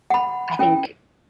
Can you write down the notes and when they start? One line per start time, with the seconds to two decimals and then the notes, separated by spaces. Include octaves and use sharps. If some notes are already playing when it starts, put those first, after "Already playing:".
0.10 F#5 B5
0.59 C#4 G5